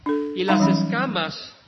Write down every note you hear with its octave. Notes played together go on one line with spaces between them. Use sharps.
D4 A4
G3 D#4 F5 A#5
E3 F#3 C#4 B5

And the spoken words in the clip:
y las escamas